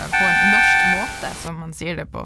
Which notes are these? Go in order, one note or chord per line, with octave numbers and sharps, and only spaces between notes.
F#5 G5 A5